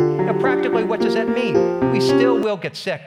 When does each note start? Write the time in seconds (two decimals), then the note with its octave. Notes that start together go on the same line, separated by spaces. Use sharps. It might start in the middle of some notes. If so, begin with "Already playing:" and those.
Already playing: D3 F4 G4
0.19 F#3
0.46 D4
0.73 F#3
1.00 A#3 F4 G4
1.28 A#3
1.54 F3 F4 G4
1.82 C3
2.09 C#4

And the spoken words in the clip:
Now, practically, what does that mean? We still will get sick.